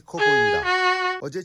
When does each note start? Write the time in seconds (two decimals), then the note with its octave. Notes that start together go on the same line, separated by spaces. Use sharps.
0.18 G#4
0.65 F#4